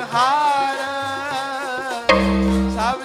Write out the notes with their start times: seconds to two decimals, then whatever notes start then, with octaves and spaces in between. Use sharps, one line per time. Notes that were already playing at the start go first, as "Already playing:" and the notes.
2.09 C2 D#4 C5 C#5